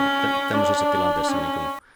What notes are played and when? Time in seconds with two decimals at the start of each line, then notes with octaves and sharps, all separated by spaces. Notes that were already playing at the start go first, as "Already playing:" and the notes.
Already playing: C#4
0.53 D4
1.28 C#4